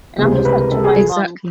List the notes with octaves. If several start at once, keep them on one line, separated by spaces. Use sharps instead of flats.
C#2 C3 E3 G3 G#4
C5
B4
A#4
A4
G#4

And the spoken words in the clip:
And I'm just like to my Exactly.